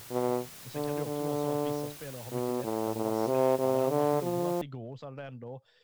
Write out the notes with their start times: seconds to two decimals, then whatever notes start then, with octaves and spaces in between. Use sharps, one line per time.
0.11 B2
0.74 D3
1.05 D3
2.32 B2
2.64 A2
2.96 A2
3.27 C3
3.59 C3
3.90 D3
4.22 F3